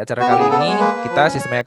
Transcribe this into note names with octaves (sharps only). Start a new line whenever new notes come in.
B3 F#4
G4
C#3 G#4
B3 A4
D5
G#3 C#5
A#3 B4
A#3
F3
C#4
C#5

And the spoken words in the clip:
acara kali ini kita sistemnya